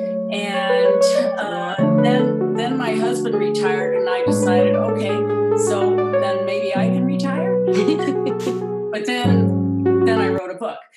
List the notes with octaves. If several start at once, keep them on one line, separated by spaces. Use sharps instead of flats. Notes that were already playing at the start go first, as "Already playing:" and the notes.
Already playing: F#3 A3 C#5
C#5
B4
C#5
C#5
D5
D3 F3 A3 D4 C#5
B4
A4
F#4
A4
A4
F#4
F#4
G#4
A4
B4
A4
B4
A2 G#3 D4 C#5
B4
C#5
D5
A4
G#4
G#4
A4
F#4
F#4
D5
C#5
B2 F#3 B3
B4
F#4
G#4
F#4
G#4
A4
F#4
G#4
G#2 F#3 C#4
F#4
F#4
A4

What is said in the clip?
And uh, then, then my husband retired, and I decided, okay, so then maybe I can retire. but then then I wrote a book.